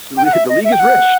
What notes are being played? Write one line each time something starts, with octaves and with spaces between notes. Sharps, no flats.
G5
F#5
E5
D#5
E5
G5
F#5